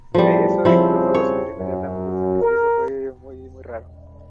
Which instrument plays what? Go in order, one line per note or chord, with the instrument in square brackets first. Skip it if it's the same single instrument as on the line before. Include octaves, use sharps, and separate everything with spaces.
[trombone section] E2 A2 [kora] F3 G3
[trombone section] C#3 G3 C4 [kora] F3 E4
[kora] C#5
[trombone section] F#2
A#4